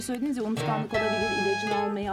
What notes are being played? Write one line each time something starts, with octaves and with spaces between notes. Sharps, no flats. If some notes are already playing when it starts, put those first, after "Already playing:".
D3 D#3
G#2 A4 E5 G#5
G#4 A4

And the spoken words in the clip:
söylediğiniz ya unutkanlık olabilir, ilacını almayı